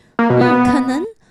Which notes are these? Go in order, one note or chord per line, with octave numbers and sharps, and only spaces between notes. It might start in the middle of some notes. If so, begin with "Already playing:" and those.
A#3
B2
B3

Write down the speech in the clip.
嗯，可能